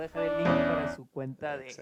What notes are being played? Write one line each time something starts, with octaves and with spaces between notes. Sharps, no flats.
E3 D4
E2 C#4 E4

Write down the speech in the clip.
a dejar el link para su cuenta de.